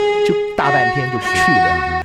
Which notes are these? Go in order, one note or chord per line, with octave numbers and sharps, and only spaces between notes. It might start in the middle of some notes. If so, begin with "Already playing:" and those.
Already playing: G#4
F#4
F#4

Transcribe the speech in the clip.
就大半天就去了。